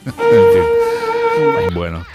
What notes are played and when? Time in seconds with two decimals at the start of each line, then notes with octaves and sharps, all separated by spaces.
0.19 A#4
0.59 A#4